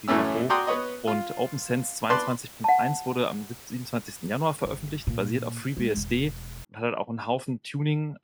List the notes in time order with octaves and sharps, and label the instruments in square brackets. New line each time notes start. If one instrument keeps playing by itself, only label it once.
[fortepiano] F#2 A2 E3 A3 C#4 E6
F#4 D5 G5 A#5 C6 D#6
B3 B4 C#5 D#5
F4
B4 D5 A5 C6
[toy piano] F#5 A5
[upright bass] G1
A#2
G#3
E1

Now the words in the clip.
pipapo. Und OpenSense 22.1 wurde am 27. Januar veröffentlicht, basiert auf FreeBSD und hat halt auch einen Haufen Tuning.